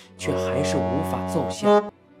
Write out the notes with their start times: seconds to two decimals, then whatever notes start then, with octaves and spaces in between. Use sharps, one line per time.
0.20 F#2
1.63 G#3